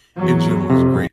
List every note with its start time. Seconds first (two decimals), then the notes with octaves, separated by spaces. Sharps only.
0.17 E2 F#3
0.70 F2 C3